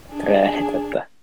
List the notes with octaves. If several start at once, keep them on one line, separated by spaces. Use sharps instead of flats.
D4 G#4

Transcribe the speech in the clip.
treenit, että